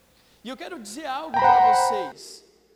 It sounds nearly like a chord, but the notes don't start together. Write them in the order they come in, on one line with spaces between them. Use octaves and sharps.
G5 A#5 B5 C5 F#5